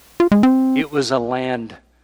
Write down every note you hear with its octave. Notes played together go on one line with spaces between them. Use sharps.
F4
G#3
C4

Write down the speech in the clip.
It was a land